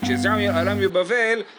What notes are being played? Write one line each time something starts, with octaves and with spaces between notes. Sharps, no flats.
G2 B3 F5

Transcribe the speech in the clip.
כשעזרא עלה מבבל,